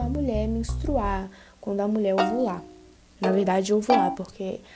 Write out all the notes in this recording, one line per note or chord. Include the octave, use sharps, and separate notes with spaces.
D2
C2
B1
E1
D#1
D#4 F#4 F5
D#3 A3 D#5
C#4 E4 G5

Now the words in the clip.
a mulher menstruar, quando a mulher ovular. Na verdade, ovular, porque